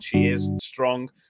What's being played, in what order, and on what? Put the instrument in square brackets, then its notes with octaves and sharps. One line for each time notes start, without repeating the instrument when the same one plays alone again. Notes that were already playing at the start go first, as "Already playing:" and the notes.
[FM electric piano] G2 D3 G3 D4 F#4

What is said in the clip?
She is strong.